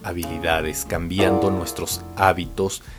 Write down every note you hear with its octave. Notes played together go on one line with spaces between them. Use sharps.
C#3
E4 F4 G#4 A#4 D5 F#5